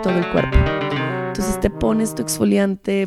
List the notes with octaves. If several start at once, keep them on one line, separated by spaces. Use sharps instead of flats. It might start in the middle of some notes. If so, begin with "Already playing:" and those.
Already playing: A3
G3
F#3
C3
C3 G3
D#3
D3
D3
C3 D#3
F#3
F#3
D#3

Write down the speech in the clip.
todo el cuerpo. Entonces te pones tu exfoliante